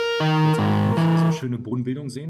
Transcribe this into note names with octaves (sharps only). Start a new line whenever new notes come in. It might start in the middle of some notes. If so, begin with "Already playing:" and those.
Already playing: A#4
D#3
G#2
E3